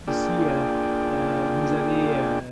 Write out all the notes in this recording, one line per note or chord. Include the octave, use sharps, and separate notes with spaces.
A#3 D4 F4 G#4 D5 G5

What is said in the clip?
Ici, vous avez